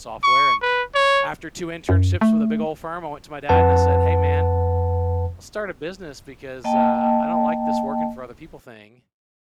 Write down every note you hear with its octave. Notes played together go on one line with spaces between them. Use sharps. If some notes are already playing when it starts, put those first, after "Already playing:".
C#6
B4
C#5
F#2
A3
F2 B4 F#5 A5
A#3 D#5 G5 A5